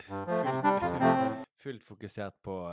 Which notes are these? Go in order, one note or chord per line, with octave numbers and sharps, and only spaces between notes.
G2
F3 A3
C3 C4
G3 D4
F2 F4
C3 F3 A3 C4
A2